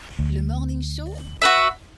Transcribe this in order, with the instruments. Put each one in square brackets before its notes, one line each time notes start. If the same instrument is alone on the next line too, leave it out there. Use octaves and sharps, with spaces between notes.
[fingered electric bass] D2
[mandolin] F#4 B4 E5